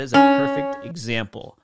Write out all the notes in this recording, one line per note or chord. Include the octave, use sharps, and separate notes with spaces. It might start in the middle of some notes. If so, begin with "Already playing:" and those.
C#4